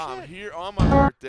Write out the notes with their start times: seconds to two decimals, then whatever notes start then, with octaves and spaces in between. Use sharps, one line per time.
0.79 A1 D2
0.91 C#4